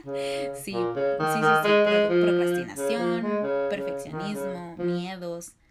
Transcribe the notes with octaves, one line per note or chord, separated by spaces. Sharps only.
C#3
A#2
C#3
D#3
D#3
G#3
G#3
F3
C#3
F3
G#3
C#3
C#3
D#3
C#3
F3